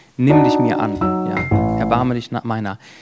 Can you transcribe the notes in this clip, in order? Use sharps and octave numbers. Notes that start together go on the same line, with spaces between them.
D4 D#4 F#4 D5 F#5 A5
F#3 D#4 E6
C7
A1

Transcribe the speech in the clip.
nimm dich mir an. Ja? Erbarme dich meiner.